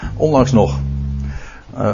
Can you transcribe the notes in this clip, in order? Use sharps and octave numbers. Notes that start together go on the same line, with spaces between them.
G#1 E2
C#2 G#3